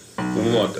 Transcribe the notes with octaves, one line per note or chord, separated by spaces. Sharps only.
B1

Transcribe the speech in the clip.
Вот.